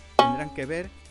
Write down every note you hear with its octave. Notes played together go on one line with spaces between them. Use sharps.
C#4